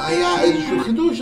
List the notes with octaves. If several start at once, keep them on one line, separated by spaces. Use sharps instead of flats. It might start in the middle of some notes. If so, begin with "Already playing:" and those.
Already playing: G5
F4
D#4
C4 G#5